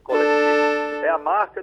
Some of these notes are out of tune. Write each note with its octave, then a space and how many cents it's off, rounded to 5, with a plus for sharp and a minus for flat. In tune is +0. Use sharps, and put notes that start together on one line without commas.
D4 +15 A4 +5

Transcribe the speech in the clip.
coletivo é a marca